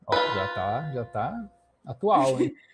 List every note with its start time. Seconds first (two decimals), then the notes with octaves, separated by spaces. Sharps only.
0.12 F4 B4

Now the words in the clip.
Ó, já tá, já tá atual, hein?